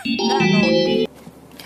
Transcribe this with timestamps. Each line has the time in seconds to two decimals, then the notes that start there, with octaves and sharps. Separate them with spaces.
0.05 A3 A#3 C#4
0.19 F4 G4 G5 G#5 A#5
0.40 E3 G3 A3 F#4
0.63 E4 F#4 C5 G#5
0.87 G#3 B3 A4